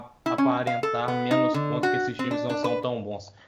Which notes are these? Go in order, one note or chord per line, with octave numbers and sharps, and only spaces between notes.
E4
C#4
F5
A4
B3
D#4
D3
F#4
C4
D4
D4
B4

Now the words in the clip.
aparentar menos pontos que esses times não são tão bons.